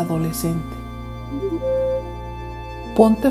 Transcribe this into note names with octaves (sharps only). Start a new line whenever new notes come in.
C#4
G4
E4
C5